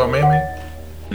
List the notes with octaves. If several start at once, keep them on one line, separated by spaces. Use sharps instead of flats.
D6
F#5
A6